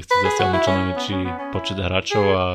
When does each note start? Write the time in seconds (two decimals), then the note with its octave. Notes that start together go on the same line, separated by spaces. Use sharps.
0.11 B4
0.25 G#4
0.39 F#4
0.53 E4
0.67 C#4
0.96 B3
1.11 C#4
1.24 B3
1.39 C#4
1.54 E4
2.11 G#4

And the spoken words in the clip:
chcieť zasiahnuť čo najväčší počet hráčov a